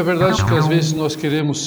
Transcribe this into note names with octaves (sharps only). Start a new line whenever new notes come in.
C#3
A3
G2
A#2
D#3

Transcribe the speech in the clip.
é verdade que às vezes nós queremos